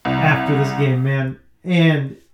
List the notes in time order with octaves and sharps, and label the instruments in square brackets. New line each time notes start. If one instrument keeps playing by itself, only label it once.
[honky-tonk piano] C2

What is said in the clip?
after this game, man, and